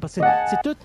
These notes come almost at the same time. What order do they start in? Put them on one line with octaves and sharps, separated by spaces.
D#5 F#5 A5 G#5